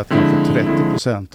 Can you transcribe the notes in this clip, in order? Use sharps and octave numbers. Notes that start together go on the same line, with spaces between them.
D3 F3 G#3 C4 E4
D3 F3 G#3 C4 E4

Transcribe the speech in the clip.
att kanske 30 procent